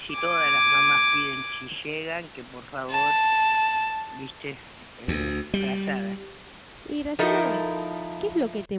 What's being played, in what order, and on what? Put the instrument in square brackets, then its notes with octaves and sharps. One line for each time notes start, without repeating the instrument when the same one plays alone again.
[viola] G#5 D6
[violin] A5
[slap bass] D2
G3
[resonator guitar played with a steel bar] F3 D#4 E4 A4 A#4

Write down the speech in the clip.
sí, todas las mamás piden si llegan que por favor, viste, eh, frazadas. Y Graciana, ¿qué es lo que te